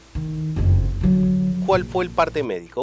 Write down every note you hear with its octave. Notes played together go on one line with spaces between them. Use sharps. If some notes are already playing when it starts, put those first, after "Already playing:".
D#3
F#1 F2
D3 F#3
A#1